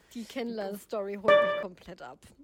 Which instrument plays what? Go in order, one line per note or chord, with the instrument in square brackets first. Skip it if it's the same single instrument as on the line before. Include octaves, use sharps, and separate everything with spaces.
[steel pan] D5